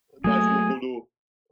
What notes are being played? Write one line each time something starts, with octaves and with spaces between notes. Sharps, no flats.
F#3 A3 A#3 G#4